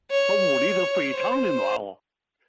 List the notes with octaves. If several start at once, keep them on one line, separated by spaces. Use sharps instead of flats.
C#5
C5